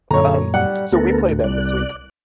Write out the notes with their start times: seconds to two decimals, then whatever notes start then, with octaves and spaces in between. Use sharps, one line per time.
0.11 F#2 A#2 D3 C#5 A#5
0.54 G3 F#5
0.92 D2 B3 A4 A#4
1.31 A2
1.44 C2 D5 F#6